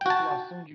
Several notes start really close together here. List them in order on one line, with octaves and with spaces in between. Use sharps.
G5 F#4 A5